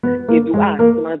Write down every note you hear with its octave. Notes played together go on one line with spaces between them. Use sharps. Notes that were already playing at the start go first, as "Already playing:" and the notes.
B3 B4
A#3 A#4
G#3 G#4
A#3 A#4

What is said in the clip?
ידועה, זאת אומרת,